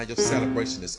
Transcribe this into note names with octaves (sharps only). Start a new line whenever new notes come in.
G#3
A#2
C3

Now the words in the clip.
your celebration is